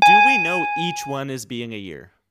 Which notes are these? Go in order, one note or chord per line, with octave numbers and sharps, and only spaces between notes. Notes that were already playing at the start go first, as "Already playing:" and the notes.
G#5